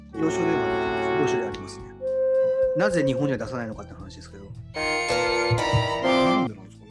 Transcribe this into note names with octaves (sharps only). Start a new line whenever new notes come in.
A2 C3 C#4 F#4
C5
D#3 F4 C#7
A#2 A#4 B4 A5
D#3 E4 D5 A#5 B5
F3 C4 C6 D6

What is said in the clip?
要所ではあるってことですね。要所でありますね。なぜ日本には出さないのかって話ですけど。なんでなんですかね。